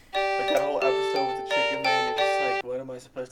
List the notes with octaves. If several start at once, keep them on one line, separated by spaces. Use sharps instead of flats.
G4 D5
D5
G4 A4
G5
A#4 D5
A4 G5
G4 D5